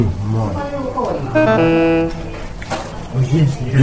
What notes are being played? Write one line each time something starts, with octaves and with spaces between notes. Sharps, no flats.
D#4
A3
E3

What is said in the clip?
うまい美味しいですね。